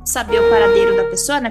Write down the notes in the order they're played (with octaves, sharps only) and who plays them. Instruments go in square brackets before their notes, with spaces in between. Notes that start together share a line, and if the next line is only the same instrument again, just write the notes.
[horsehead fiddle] A#4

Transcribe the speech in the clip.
saber o paradeiro da pessoa, né?